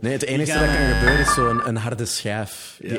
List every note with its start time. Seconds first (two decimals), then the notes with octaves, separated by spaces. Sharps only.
0.53 G#1 G#6
1.07 A6
1.28 D6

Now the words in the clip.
Nee, het enige dat kan eh, gebeuren is zo'n een harde schijf die ja.